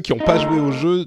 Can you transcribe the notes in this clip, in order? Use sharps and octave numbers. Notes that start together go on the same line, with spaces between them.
A3 D#4 F4 A4 A#4